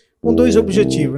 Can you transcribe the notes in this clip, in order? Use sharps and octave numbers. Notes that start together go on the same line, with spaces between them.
E2
C2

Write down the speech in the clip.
com dois objetivos.